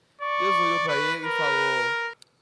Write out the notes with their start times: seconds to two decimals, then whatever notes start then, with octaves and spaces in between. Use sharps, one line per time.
0.21 D5 C#6
0.88 B4
1.22 A#4 B4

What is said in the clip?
Deus olhou para ele e falou: